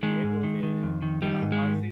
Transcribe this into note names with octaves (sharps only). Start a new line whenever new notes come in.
D#3 G#3
G#2
D#3
D#3
F2
D#3
D#3 G3
G#2
G#3
D#3